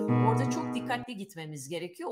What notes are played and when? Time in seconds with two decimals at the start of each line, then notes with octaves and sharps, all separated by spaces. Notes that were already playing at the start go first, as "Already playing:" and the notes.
Already playing: G#3 D#4 A#4
0.09 B2
0.47 B2